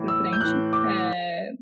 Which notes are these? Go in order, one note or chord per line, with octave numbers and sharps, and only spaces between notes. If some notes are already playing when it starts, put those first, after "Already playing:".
Already playing: A2 E3
E6
G6
A2 E3 F#6
D6